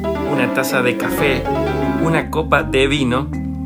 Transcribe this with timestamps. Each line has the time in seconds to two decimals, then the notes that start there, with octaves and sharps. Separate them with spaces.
0.04 E4 G4
0.15 D4
0.21 E4
0.26 C#4
0.36 G3 C#4
0.53 C#4
0.69 A4
0.86 E4
1.02 F#3 C#4
1.12 F#3
1.18 E3 D5
1.34 A4
1.45 C#4
1.51 E4 F#4
1.66 C#4 G4
1.82 C#4
1.99 E4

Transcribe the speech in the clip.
una taza de café, una copa de vino,